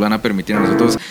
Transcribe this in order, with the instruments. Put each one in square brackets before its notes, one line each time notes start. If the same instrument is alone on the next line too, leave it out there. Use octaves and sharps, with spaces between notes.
[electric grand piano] A2 C#3 [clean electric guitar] E3 [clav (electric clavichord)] A3 A#3